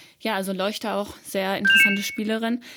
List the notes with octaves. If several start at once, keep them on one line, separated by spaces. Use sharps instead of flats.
G6
F7
E7
C#7